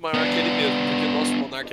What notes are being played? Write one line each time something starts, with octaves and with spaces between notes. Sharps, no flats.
B3 D4